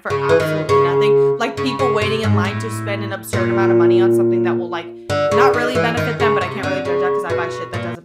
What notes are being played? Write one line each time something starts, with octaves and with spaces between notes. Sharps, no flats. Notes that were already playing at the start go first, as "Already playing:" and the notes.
C#3
E3
D#3
C#3
C#3
C#3
C3
G#2
A2
A#2
D3
C#3
D#3
E3
D#3
C#3
C3
D3
C#3
B2
A#2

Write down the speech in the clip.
for absolutely nothing. Like people waiting in line to spend an absurd amount of money on something that will like not really benefit them, but I can't really judge that because I buy shit that doesn't